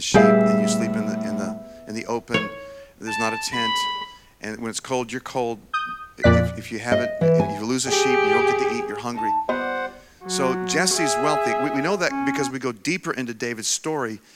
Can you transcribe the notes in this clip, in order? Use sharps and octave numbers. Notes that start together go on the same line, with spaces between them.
A#2 G3 A3 B3 G4 G#4 E5 F5
C#5
A5
B5
D#6 G6
F2 A#2 D5 F#6 B6
D#5
E3
G#5
G4 G#4
A3 D#4 A5
G3 B3 F4 C5 D#5 F#5
F#3
G#4 E5
C#4